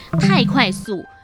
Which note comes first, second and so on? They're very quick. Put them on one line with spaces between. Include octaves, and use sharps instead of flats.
E3 D3 G3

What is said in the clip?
太快速。